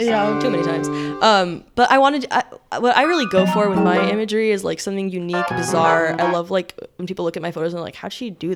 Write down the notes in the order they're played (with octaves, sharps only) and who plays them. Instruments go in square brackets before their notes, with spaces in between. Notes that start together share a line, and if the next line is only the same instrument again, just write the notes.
[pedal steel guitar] D3 F#5 [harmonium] G4 C5
[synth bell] D6 D#6 F#6 D#7
F3 F#3 B3 D#5 A6 F7
A#5 E6
F#3 G#3 E4 G#4 G5
B4 C5 F5 C6 D6 F6
[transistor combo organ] C5 D5 F5 A5
B2 G#5
C3 F#3 G#3
G#4 A#4 B4 C#5 D5 F#5
E3
E4 F4 C#5 G5 G#5 A#5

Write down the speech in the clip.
Yeah. Too many times. Um, but I wanted I, what I really go for with my imagery is like something unique, bizarre. I love like when people look at my photos and they're like, how'd she do